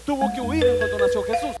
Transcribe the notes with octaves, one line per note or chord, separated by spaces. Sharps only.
G#3
F2
B4
G#6
B4
F5